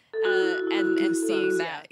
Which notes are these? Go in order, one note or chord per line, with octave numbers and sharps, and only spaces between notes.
A4
F#4
E4
F#4
E4
F#4
A4
F#4
F#4